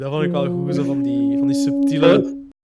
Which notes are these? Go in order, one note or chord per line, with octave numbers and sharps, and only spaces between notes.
F3
C#4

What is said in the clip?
Dat vond ik wel goed, zo van die, van die subtiele...